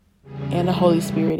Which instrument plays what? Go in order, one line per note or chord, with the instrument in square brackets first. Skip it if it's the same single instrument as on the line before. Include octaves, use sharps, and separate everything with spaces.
[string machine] E2 C#3 G3 G#4
G3 A3 E4
C#3 E3 G3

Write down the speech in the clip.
and the Holy Spirit